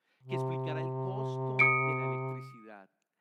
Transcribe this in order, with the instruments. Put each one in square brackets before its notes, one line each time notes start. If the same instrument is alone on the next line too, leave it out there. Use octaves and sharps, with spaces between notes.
[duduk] C3
[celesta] D#6 C#7 D7